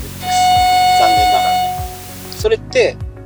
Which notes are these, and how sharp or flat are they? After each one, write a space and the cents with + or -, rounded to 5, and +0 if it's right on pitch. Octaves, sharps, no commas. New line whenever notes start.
F#5 -20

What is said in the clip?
です。残念ながらね。それって